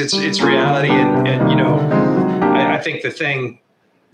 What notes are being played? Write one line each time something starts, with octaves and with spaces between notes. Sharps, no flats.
G3
A#3 C#4 F4 G#4
D3
G3 B3 D4 G4
C3
D#3 G3 A#3 D#4
D3
F3 G#3 C4 D#4
F#3
A#3 D4 G4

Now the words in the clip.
It's it's reality, and and you know, I, I think the thing